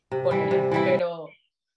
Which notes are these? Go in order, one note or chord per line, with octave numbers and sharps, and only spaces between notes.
C3
E3 G3 E4
C3
E3 G3 E4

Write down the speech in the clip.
ponele. Pero